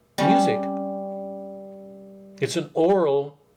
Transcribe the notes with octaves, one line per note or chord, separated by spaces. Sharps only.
G3 C#4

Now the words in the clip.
music. It's an oral